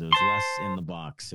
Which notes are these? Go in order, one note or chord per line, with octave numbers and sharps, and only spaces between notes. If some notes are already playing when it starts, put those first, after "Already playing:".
C5 A5 C6